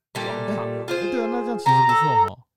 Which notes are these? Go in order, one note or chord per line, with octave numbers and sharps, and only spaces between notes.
A#2 G3 A3
F4 G#4 C5
C3 G4 A#5
A4